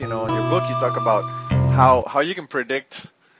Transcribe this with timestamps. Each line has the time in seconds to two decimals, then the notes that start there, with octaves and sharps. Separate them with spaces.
0.02 A#2 D#6
0.29 B2 E4 D6
1.51 C2 F2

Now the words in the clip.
You know, in your book you talk about how how you can predict